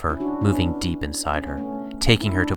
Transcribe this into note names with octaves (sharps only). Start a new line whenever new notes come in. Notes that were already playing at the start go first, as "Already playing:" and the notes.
C#4 E4
D4 F#4
C#4 E4
B3 D4
C#4
B3
A3 C#4
E4
D4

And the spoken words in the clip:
her, moving deep inside her, taking her to a